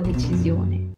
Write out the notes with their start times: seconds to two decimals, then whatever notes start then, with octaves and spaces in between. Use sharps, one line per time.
0.04 A2
0.14 B2
0.23 D3
0.33 F#2